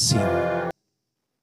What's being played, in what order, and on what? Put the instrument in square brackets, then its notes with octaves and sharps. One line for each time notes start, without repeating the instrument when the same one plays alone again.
[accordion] F2 C3 E3 F4